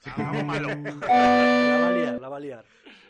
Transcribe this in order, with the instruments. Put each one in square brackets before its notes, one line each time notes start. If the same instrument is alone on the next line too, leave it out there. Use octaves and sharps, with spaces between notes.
[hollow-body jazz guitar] D3
[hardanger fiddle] B3 D5 [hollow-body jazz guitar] F#5